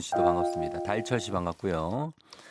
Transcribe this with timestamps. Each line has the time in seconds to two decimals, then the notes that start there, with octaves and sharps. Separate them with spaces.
0.12 F4 D#5 F5 G5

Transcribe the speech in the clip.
씨도 반갑습니다. 달철 씨 반갑고요.